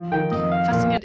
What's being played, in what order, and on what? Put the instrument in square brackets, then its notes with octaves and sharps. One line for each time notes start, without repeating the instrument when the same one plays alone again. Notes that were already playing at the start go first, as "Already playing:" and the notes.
Already playing: [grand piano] F3
[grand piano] D#3 [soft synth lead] G5
[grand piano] F2 [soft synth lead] D#5
[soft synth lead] F5
[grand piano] A#2 [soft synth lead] F5